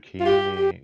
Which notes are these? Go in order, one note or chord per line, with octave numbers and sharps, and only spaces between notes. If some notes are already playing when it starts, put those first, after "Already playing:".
F4
G4
G4